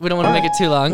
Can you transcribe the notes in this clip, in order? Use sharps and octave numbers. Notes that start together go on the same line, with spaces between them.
G#5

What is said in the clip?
We don't want to make right. it too long.